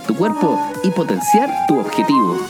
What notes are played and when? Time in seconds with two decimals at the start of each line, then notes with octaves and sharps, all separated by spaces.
0.18 D#4
0.35 D4
0.69 B4
0.91 A#5
1.17 G#5
1.45 G5
1.70 G#4
1.83 D#4
2.11 C6
2.29 F#4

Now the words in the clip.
tu cuerpo y potenciar tu objetivo.